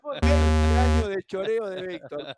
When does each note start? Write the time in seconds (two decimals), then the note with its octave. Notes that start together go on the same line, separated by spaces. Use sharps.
0.22 D#2